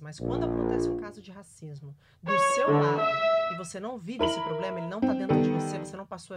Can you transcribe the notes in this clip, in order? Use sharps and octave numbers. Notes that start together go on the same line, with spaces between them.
A#1
C#5
D3
E5
E4 A#4 B5 F#7
C4
D#3 G3 B3 A4